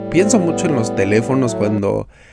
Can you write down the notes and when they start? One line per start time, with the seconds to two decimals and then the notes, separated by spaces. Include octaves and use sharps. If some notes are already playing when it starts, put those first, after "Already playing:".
Already playing: A2 G3
0.17 C4
0.48 B3
1.40 A2 F#3 A3
1.62 A3